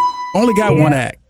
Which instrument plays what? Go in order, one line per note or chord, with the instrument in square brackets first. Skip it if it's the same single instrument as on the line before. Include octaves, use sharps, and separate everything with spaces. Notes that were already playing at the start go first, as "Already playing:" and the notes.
Already playing: [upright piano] B5
[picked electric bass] C#3 F#3 C#4